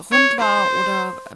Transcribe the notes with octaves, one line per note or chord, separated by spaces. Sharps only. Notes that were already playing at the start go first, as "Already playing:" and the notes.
C#5
C5